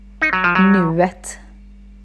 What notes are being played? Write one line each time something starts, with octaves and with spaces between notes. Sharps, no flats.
D#4
F#3
F3
F#3